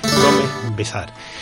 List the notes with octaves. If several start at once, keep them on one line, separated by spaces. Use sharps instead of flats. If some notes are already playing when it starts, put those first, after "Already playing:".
G3 A3 B3 D4 A4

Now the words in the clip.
Gómez Besar,